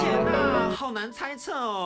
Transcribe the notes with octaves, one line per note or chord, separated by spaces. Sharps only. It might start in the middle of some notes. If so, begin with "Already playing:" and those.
Already playing: F#3 G#3 A4
A3
B4
E2
C#5
C#3
F#3 D#5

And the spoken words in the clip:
天哪，好难猜测哦。